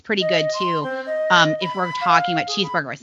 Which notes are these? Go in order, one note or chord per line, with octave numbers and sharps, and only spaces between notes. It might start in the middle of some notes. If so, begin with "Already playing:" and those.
D#5
C6
C4
D#5
B5
F5
G#4
B5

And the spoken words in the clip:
pretty good too. Um, if we're talking about cheeseburgers.